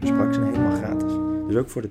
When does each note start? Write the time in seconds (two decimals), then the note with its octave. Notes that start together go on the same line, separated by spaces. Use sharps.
0.02 A#2 C#4
0.54 B1 F#2 D4
0.87 D#4